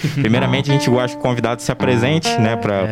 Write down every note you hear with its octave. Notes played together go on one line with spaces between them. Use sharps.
B1
D4
G2
A#3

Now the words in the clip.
Primeiramente, a gente gosta que o convidado se apresente, né? Para é.